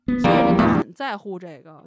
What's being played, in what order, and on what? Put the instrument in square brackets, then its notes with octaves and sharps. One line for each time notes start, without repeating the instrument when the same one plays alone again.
[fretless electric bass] B3
[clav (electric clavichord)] E2 G3 A#3 [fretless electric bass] F3
[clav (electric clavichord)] A#1 E2 G2 [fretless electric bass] A3 D4